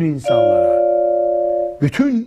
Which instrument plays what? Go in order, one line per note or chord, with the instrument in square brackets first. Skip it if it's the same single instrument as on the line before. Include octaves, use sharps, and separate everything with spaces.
[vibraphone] F4 C#5 D5 F5